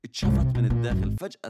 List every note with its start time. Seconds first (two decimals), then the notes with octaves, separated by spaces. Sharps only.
0.22 C2 G#2
0.41 C3
0.55 B2
0.70 A#2
0.90 A1 F#2
1.03 G#1